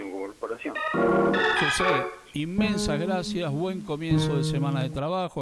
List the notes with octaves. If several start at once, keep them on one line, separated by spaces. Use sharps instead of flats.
D#5 A#5
E3 G3 A#3 C#4 F4
F#4 A4 A5 A#5 A6
G5 G#5 B5 D#6 G#6
F#4 A4 C#5 D6
G#3
D#3